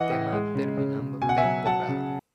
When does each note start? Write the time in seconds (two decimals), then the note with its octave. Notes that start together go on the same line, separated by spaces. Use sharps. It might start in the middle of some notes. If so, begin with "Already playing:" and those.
Already playing: E3 D#5 F#5
0.10 A2
0.32 G#3
0.55 C#3
0.77 C#3
0.99 C#3
1.22 B2 G#5
1.29 F#5
1.38 E5 G#5
1.44 F#3
1.66 F#3 F#5 A5
1.88 C#3